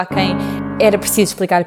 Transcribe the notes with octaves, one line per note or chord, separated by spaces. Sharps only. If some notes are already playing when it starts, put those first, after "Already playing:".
G1 D3 G3 G#3 C#4 C#5